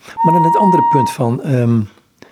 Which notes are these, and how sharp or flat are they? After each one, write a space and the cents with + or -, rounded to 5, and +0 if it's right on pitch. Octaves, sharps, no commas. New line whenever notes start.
A#5 +10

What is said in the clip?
maar dan het andere punt van, um,